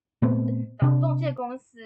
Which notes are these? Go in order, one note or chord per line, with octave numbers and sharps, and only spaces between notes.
A#2 A3 B3 C4
C3 D4